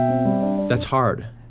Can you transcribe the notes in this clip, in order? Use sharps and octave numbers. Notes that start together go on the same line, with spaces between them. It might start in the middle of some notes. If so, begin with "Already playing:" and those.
Already playing: B2 E5 G5
C4
G3
D4
D4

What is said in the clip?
That's hard.